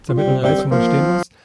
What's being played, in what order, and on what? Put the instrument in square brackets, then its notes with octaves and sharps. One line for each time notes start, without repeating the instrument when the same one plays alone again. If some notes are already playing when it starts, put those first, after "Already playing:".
[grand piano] F4
[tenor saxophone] G3
[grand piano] C4
[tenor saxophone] G3 [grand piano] C4
[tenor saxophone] F3 [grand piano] A#3
[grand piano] C4